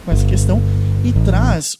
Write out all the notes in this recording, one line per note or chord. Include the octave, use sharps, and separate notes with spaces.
G1
A1